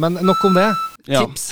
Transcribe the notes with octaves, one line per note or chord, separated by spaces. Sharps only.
E6